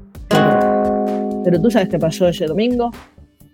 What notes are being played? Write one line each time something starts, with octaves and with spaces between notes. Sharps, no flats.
G#3 C4 F#4